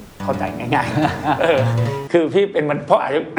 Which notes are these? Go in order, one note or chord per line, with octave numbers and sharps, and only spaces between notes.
G2
F#2
E2
E2
F#2
A#2
B2
C#3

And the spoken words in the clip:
เข้าใจง่ายๆเออคือพี่เป็นมันเพราะอาจจะ